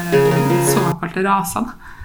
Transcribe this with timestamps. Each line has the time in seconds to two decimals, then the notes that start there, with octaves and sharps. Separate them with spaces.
0.12 C#3 G#4
0.25 A#4
0.31 C#3
0.36 G#4
0.50 F3
0.67 C#3
0.76 G#4